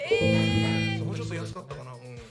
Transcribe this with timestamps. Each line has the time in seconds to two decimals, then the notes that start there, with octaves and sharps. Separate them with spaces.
0.11 A#4
0.21 A2 E3 C5
0.51 A2 E3